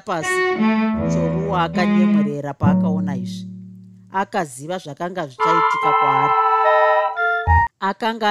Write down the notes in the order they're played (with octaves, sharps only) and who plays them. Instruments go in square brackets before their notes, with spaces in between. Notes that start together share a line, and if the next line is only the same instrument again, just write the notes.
[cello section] F#4
A3
E2
G#3
[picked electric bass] A2 F#3
[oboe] A4 [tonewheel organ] B5 D6 F6 [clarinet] C6
[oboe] A4 [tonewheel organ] G5 B5 E6
[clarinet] D#5
[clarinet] A4 [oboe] F5 [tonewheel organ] A6
[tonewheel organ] E2 G#5 [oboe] A#5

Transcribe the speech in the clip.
pasi choruwa akanyemwerera paakaona izvi. Akaziva zvakanga zvichaitika kwaari. Akanga